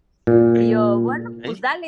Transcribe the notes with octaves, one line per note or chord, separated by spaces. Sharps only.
A#2